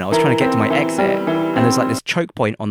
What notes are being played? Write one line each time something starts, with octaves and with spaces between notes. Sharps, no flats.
E3 A#4
C4
E3
G3
E3
C4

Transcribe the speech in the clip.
I was trying to get to my exit, and there's like this choke point on